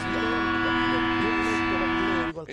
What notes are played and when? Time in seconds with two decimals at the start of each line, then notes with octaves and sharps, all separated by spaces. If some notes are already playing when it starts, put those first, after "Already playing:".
Already playing: G#2 G#3 B3 E4
0.17 C#6
0.63 B5
1.10 A5